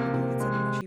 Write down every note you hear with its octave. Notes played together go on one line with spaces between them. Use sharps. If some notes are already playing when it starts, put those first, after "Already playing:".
Already playing: C3 A#3
C3
G#3